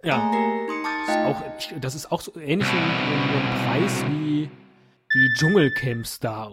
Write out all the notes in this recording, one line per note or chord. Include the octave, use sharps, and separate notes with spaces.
A3 A#3 G#4 C#5 G#5 A#5
G4 A#4 A#6
D#4 C6 D#6 C#7
A5 D6 D#6 F6 G6 A6
A3 D#4 F4 D#5 F5 G5
C2 B2
A6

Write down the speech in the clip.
Ja. Ist auch, ich, das ist auch so ähnlich so ein, so ein, so ein Preis wie, wie Dschungelcamp-Star,